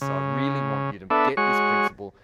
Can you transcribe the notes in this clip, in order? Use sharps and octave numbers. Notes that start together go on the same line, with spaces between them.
C#3
B3 D4 A4 E5
G#3 F#4 C#5 C#6